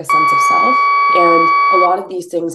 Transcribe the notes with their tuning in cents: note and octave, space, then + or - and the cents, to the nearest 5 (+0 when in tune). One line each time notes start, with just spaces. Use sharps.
C#6 +40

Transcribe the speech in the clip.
a sense of self and a lot of these things